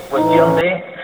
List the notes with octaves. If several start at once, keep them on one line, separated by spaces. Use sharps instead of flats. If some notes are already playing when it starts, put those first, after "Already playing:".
A2 E3 D#4
C#4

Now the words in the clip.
cuestión de